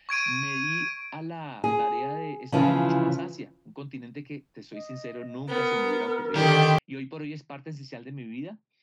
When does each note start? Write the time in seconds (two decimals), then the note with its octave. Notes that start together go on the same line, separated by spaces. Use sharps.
0.09 C#6 G#6 D7 D#7
1.64 G#4
2.52 C#3 E3 F3 C4 F4
4.73 D#5
5.48 B3 A#4
6.35 D3 D#3 G4